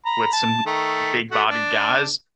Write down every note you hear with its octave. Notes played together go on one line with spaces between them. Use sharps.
A#5 B5
A5
D#3 A3
A3 F#4
D4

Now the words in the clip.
with some big bodied guys